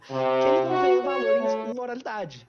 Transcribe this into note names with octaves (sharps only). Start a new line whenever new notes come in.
C3
F#4
C#5
A3